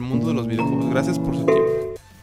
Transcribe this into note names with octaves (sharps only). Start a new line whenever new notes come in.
A#2
C#3 E3 A#5
F#4 A4 E5